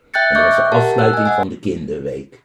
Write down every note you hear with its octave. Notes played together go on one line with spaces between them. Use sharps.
E5 G5 F#6 G6 A6 C#7
D#5 E5 C#6 D6 F#6 G6
G4 A#4 F#5 A5
E6 F#6
D#5 G#5
D#5 F#5 G#5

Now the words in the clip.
En dat was de afsluiting van de kinderweek.